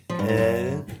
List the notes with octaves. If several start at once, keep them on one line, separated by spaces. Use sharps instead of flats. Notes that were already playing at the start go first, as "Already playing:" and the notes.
F3
G2
G#2
F#2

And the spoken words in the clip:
E,